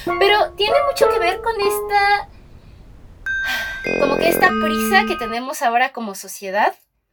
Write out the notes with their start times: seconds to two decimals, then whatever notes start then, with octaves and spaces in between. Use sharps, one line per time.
0.07 F4 F5 C#6
0.68 C#5 E5 F5
1.01 A4 A#4 E5
1.62 G#4 C6
3.26 G6
3.84 F1 C7 D#7
4.49 A3 D#6